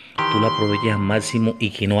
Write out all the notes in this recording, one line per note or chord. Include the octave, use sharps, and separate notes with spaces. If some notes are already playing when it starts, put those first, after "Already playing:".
D#3 E3 G4 C6